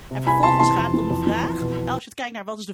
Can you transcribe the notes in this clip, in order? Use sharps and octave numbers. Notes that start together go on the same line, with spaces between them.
C3
C2 G#5 B5
C3 A5 C6
E3 A5 C6
F2
E3
F2
E3
F2
B2